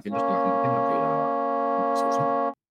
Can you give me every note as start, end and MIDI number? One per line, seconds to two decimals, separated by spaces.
0.11 2.49 58
0.11 2.49 61